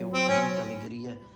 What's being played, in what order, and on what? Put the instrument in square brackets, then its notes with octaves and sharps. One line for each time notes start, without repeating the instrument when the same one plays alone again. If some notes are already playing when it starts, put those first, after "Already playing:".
Already playing: [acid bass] F#3
[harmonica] C4
C#4